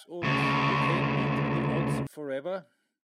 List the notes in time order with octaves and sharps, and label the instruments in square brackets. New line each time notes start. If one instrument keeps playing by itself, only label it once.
[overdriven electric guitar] D2 C#3